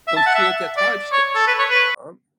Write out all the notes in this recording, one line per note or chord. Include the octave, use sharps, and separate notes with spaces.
E5
A5
F#5
E5
D5
C#5
A4
B4
C#5
B4